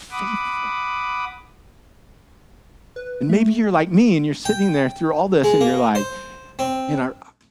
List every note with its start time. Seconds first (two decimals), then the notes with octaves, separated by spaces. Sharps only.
0.11 F#5 B5 D6 D#6
2.96 B4
3.29 A3
4.45 G5
5.44 G#3
5.61 A#3
5.95 C5
6.59 C4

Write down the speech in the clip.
faithful. And maybe you're like me and you're sitting there through all this and you're like, you know,